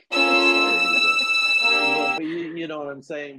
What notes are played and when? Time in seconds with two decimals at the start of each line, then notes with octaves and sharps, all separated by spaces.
0.12 A#3 C#4 F4 A4 E6
1.62 A#3 D4 G4